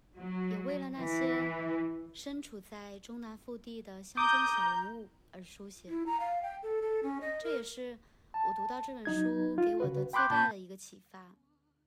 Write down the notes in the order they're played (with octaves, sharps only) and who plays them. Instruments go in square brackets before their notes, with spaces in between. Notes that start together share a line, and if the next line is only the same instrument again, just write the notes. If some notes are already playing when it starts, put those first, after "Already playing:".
[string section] F#3
E3
[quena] A#5 [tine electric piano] D6 [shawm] D#6 [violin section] G6
[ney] E4
A#5
F5
G5
A4
A4
C#4
D#5
A#4
[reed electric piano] A5
F#3 D#4 G#6
F4
C#3 F#4 B4
G5 B5 C6 D6 F#6 G6
A#2 A5 B5 G6